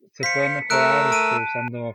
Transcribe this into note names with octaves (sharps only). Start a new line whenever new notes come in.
C5 F5 B6 C#7
A3 A#4 E6 F#6 D7
A5 D7 D#7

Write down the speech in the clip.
se puede mejorar este, usando